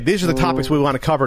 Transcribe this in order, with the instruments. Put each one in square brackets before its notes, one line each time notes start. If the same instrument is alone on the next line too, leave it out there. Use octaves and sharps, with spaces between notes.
[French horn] C3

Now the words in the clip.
These are the topics we want to cover.